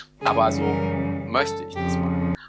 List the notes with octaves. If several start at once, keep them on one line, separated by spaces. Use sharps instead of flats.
F#2 C#3 E3 G3 G#4
A#4
A4
F2 C#3 F3 G4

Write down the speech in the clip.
aber so möchte ich das machen.